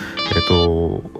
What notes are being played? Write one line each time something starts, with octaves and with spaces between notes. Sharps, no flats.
D5
G#4
D5